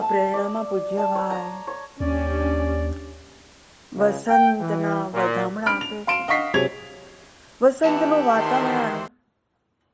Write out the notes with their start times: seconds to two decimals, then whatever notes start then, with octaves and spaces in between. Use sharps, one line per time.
0.01 A5
0.34 D5
0.97 A5
1.15 C#5
1.30 A#5
1.67 C#5
2.00 D#2 C#4 D4 G4 D5
3.96 C#2
4.30 G5
4.60 E3
5.13 A#2
5.66 B5 F6 D7
5.81 F7
6.07 F5 C6 D7 E7
6.28 D#5 F5 F#5 C#6 B6 C7
6.54 C3 F#3 G#4 C#5 G#6 F7
7.84 E3 B3 F#4 G4 E5 A5
8.36 D#3 E3 C5 C6